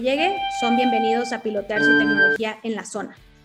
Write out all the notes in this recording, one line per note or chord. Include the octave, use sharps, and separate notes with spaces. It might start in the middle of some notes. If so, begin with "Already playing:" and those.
G5
D3 G6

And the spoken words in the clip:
llegue, son bienvenidos a pilotear su tecnología en la zona.